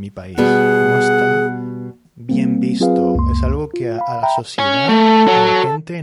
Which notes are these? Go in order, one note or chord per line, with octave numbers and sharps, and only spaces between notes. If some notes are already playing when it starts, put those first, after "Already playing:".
B2 G3 B3 G#4 F#5
G3 A#3 C4
F#3 C4 F4 G#4 B4 F5
C#2 F#2 A#3 C6
F4
F5 B5
E5 G5 A#5 B5
C#5 G#5
A3 A4
F#4 C#5